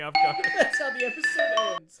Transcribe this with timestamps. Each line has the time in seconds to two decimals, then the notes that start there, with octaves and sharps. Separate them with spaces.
0.15 G5
0.44 A#6
0.73 A6
1.00 E7
1.24 A6
1.39 E5
1.57 C#6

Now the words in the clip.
off guard. That's how the episode ends.